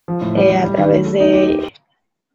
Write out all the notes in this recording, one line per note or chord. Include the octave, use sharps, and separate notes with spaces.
F3
A2
G3
G3
G3
D#3
A3
A3
D#4
G4
G4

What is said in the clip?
eh, a través de